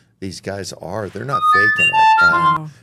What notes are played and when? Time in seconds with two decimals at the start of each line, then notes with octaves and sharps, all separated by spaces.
1.33 D#6
1.53 A6
1.78 F7
1.93 A5
2.18 F6
2.32 C6